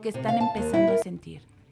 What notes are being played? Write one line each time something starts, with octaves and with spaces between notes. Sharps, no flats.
C3
F5
A5
D#2
E4
A#4